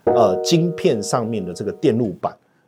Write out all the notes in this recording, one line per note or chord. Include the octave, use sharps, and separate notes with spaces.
F#4 A#4 D#5 F#5